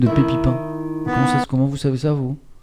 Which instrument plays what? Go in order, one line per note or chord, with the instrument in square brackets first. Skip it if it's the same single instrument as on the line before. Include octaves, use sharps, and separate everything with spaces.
[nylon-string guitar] D#3 E4
[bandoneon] B3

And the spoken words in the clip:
de pépipins. Mais comment, ça, se- comment vous savez ça, vous?